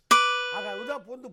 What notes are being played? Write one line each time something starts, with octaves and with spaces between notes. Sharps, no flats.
B4 D6